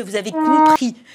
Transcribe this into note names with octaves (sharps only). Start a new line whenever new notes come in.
D#4